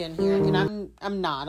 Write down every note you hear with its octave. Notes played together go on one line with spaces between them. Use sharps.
G3
D#3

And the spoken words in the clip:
in here. And I'm, I'm not.